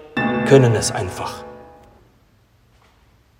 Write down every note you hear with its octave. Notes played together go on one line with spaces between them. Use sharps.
D2 B2 A6 E7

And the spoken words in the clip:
können es einfach.